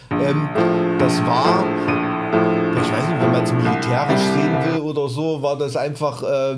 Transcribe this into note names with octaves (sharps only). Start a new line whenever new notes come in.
A#1
A2 F3
A#1
A2 F3
A#1 D#7
A2 F3
A#1
A2 F3
C2
C3 G3
C2